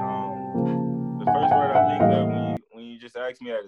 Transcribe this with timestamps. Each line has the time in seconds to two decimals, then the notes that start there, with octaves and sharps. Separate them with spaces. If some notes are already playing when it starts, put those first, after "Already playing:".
Already playing: C3 G3 G5 A5
0.54 C#3 F3 A#3
1.27 F#5 G#5
1.42 G5
1.51 F#5 G#5
1.75 E5 F#5
2.00 A2 E3 G3 A#3 D#5 F5